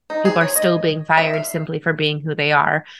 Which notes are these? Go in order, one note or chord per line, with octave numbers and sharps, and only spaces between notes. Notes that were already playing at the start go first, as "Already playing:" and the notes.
D#4
G#4
C#5
D#5
E5
F5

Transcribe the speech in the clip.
people are still being fired simply for being who they are.